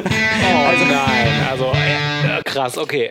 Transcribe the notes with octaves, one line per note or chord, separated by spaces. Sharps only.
A3
B3
A3
D3
D3